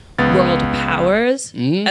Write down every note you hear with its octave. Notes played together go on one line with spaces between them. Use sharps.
C#2 B3 A6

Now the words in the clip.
world powers Mm.